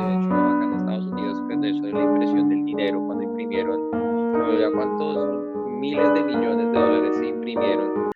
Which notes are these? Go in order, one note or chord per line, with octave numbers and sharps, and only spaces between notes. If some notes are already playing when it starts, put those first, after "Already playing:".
Already playing: F#3
B3 D4
F#3
B3 D4
D3
G#3 D4
D3
G#3 D4
A#3
D#4 A#4
A#3
D#4 A#4
G#3
D4 G#4 B4 D5
G#3
D4 G#4 B4 D5
A#3
D#4 F#4 A#4 D5
A#3
D#4 F#4 A#4 D5
G#3